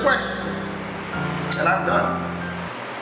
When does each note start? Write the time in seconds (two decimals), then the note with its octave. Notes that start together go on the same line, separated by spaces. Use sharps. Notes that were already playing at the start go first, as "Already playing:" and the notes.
Already playing: C2 A#2 F3 D6 E6
0.41 G2 E3
1.13 F2 D3 F3 F6
1.50 F6
1.86 F2 C3 F3 E6
2.03 D6
2.41 G6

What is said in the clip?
question, and I'm done.